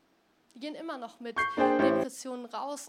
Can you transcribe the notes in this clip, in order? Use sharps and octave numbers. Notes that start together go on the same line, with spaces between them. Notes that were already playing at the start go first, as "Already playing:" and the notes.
C#6 G6 C7
A#3 D4 G#4 C5 D5 G5
A1 E3 E4 G4 C5 C#5